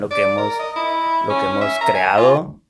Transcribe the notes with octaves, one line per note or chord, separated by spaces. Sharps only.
D5
A#4
D#5
E4
C#4
E5
A#5
G#5
F4